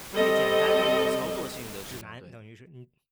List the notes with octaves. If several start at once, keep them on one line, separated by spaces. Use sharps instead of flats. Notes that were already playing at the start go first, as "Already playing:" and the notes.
G3 C4 A4 D#5